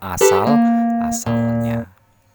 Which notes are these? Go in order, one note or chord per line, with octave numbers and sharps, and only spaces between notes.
G4 A4 B4 A5
A#3
A#2